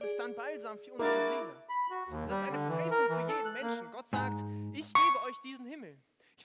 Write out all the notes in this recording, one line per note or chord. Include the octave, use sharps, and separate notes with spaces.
G#4 D5
A#3 D4 E4 F#4 A#4 D6
B5
F#4
D#2
G3
D3
E3
A#4
E3
A4
F#6
A#3
G#2
C#6